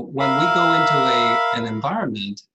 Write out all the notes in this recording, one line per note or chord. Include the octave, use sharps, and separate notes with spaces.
A#4 E5 F5 B5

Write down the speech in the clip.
when we go into a an environment